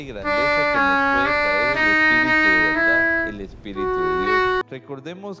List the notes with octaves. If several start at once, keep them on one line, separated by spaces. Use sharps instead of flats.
D4
C#4
D4
D#4
D#4
E4
F#4
F#4